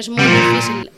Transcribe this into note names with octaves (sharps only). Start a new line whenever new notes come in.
G3
F3
A#2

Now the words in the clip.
és molt mm. difícil